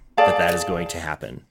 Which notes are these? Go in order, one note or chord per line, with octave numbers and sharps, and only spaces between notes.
G#4 D5 F5 A5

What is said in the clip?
that that is going to happen.